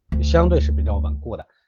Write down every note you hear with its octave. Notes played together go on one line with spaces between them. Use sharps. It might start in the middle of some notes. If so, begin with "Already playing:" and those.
D2